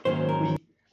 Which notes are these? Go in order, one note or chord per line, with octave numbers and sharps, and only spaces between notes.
G#2 D#3 F#3 A#3 C#4 C5
A#4